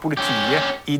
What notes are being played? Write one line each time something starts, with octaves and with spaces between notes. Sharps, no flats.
C#4 G4